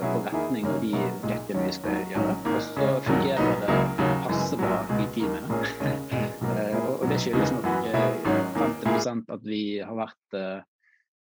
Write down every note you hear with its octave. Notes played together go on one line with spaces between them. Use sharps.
B2 F#3 C#4 E4 G#4
E2 D#3 A#3 E4 G#4
F#1 F#2 D#3 A#3 C#4
B2 F#3 A#3 E4
B1 A#2 G#3
D#2 D#3 F#3 C#4
D#2 D#3 F#3
A#1 G#2 D#3 F#3 C#4
G#1 G#2 D#3 A#3 D#4
E2 C#3 G#3 C#4
E1 D#2 D#3 F#3
B1 A#2 F#3 B3 D#4
C#2 C#3 F#3 A#3 E4
D#2 C#3 F#3 C#4
F#1 F#2 E3 G#3
A#1 A#2 F#3
C#2 B2 G#3
D#2 D#3 A#3
A#1 A#2 A#3 C#4 G#4
D#2 C#3 G#3 C#4
E1 E2 B2 G#3
B1 B2 F#3 A#3
A#2 A#3 E4 G#4
B1 B2 F#3
D#2 C#3 E3 G#3
F#2 E3 B3 F#4
B2 A#3 E4 G#4
G#1 G#2 F#3 C#4
E2 D#3 A#3
A#2 A#3 E4 G#4